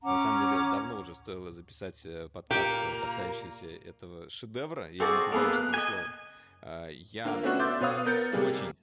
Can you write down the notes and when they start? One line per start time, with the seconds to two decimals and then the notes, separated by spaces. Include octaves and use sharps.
0.03 C#4 F#5 A#5 D6
2.51 A#2 A#3 G4 A#5
5.00 C4 F#4 G#4 A4 D5
5.32 A#3 B3 G#4 A4
5.53 F#6
5.74 D#5 G#5
7.25 D3 A#3 F4 A#4
7.43 A3 B3 C#4 D4 F#4
7.59 E5 C6 D6 G6 A6
7.81 B2 B4 C#5 F5 D#6
8.05 B3 A#4 G6 A6 C#7
8.32 C3 G3 G#3 A#3